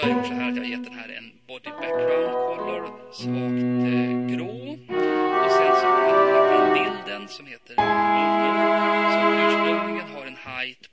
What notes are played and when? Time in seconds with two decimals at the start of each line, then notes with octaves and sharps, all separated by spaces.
0.03 B3
1.66 D4
1.78 E3
1.94 B2
2.08 D#5
2.26 B3
2.58 G#3
3.21 B2
4.90 D#3 F#4
5.30 C3 G4
6.05 E4 D5
6.44 D#4 F#4
7.78 G#3 E4 G#5